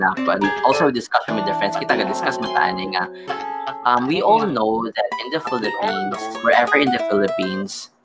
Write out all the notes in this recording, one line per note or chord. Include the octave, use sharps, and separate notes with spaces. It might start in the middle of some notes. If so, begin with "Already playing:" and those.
C4 D5
G4 G#4 A#5 G#6
A4 D5 D#7
E3 D4
F#3 A3 C4
G#5 C6
C#4 G#4 A4
B5
A5
A#5
F#5
C#5
C#5
F#5
G#4
F#5
E4
E5
C5